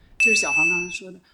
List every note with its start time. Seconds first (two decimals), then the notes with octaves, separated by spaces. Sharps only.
0.20 E7